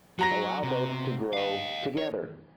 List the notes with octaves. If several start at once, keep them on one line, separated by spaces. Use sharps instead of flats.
F#3 F#4 A#5 A#6
C3
D#5 F5
C#5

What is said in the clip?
Allow both to grow together